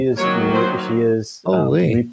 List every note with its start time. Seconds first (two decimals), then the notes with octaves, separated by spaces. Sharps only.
0.17 D#3 F#3 A#3 C#5
0.52 C5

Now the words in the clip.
is she is um, Holy.